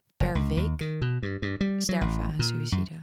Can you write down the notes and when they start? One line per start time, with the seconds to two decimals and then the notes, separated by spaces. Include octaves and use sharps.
0.20 F#1
0.35 C#2
0.57 D#2
0.81 D#3
1.02 B2
1.23 G2
1.42 G2
1.61 G3
1.89 F#3
2.01 A1
2.39 A#2
2.72 F#2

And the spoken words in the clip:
per week sterven aan suïcide.